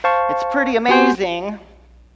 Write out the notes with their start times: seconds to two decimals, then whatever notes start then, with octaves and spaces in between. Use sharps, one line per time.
0.04 C5 F5 A5 C#6
0.89 B3 F#4 G4 G#5 C6 G6